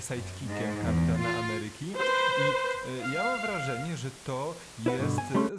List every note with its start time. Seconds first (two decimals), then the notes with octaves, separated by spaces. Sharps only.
0.13 F#2
0.47 G#2
0.83 E2
1.20 F4
1.97 B4 C5
3.01 F5
4.86 E4 B4 F#5
4.99 G2 B2 D3
5.18 G#5
5.34 G3 A3 C#4 C6